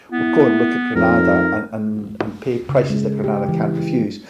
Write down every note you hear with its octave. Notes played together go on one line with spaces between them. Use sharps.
B3 E4
F2 D#4 A#4
C#3
G#3
G4
E3